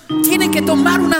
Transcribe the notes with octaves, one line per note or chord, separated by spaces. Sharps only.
D#3 D#4
G2 D4
G2
C#4
G2
C#4